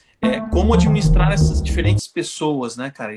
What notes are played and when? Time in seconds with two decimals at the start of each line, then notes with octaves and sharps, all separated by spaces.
0.23 A3
0.53 D2
0.73 F3
0.86 D#3
1.04 F1
1.20 D#3
1.41 D2
1.53 C2
1.69 C2
1.85 G#2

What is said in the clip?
é, como administrar essas diferentes pessoas, né, cara?